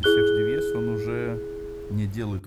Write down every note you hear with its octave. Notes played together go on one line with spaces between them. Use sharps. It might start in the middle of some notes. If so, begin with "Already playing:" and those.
E4 G#4 F#6 G7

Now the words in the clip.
И Серж Дивьес, он уже не делает